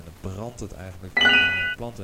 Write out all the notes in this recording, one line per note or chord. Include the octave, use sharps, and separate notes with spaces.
F#6 B6 D#7 F7 F#7